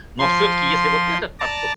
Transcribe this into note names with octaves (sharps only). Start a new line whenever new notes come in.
F3 C6
D5 A5 A#5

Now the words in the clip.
Но все-таки, если вот этот подход